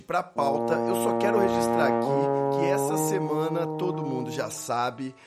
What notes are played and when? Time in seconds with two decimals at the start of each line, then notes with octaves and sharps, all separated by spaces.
0.38 A#2
2.06 C#3
2.90 D#3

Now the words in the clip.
para a pauta, eu só quero registrar aqui que essa semana, todo mundo já sabe,